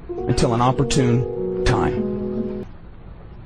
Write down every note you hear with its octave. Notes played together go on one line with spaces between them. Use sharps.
F4
A#3 F#4
F#3
B2
A#3
A#3 G#4
B2
F#3
B2
B2
G#3
B2
G#3